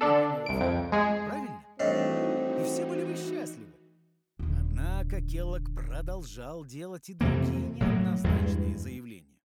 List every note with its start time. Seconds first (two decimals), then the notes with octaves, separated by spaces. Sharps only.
0.01 D3 D4 A4
0.46 C2 D7
0.61 F2
0.92 G#3 G#4
1.80 G2 E3 A3 C4 D#4 F#4 C#5 D#5
4.39 D#1 D3
7.21 F2 C3 E3 A#3
7.81 A2 F#3 A#3
8.24 E2 G2 G#3